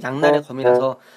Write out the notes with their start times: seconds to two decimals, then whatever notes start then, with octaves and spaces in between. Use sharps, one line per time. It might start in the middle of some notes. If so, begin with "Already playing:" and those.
0.22 D3
0.64 B2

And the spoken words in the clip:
양날의 검이라서